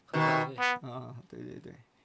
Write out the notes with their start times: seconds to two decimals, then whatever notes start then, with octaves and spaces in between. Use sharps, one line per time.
0.13 B2 D#3
0.59 B3